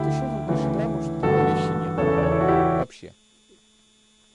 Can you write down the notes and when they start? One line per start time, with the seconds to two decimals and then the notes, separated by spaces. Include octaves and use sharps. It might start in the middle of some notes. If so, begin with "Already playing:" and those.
Already playing: D2 D3 E4 G4
0.47 D2 C#3 E3
1.23 A1 G2 D3 F#4 A4
1.98 E1 E2 C#3 E3 A4 C#5
2.17 D5
2.23 A4 C#5
2.32 E4
2.40 F#4
2.48 E4 G4